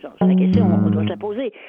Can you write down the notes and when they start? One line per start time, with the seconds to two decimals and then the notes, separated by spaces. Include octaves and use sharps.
0.21 F#3
0.53 G#2